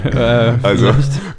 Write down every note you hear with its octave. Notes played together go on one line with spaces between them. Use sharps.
G#1
C3
B2
C#3